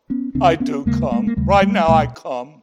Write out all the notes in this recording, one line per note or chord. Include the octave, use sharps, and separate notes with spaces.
B3 C#4
D2 C#3 C4 D4
B3 C#4
D#2 C#3 G#3 A#3
G#3 A#3
A#3
D#2 C#3 G3 A3
G3 A3
C#2 B2 G#3 A#3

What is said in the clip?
I do come. Right now, I come.